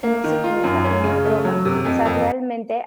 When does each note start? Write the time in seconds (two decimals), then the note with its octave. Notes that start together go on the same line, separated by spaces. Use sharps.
0.03 A#3
0.24 D#3
0.44 F4
0.64 F#2
0.84 C#4
1.04 C#3
1.25 A3
1.45 F#3
1.65 C3
1.85 F2
2.05 F2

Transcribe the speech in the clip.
que no se convierta una droga. O sea, realmente